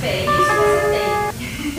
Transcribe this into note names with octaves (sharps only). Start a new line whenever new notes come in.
D5
D5
G#4